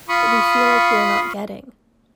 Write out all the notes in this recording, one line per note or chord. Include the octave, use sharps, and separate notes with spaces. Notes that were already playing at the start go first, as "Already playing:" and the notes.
F4 B5 C#6 D#6